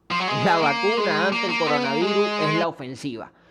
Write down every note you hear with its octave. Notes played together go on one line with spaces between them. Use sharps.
F3
F#3
G#3
A#3
G#3
A#3
A#3
B3
A#3
G#3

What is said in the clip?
la vacuna ante el coronavirus es la ofensiva.